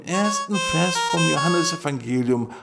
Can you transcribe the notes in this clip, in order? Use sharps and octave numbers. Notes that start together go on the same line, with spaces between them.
C#5
C#5
C#5
C5
A#4
A#4
C5
C#5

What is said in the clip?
ersten Vers vom Johannesevangelium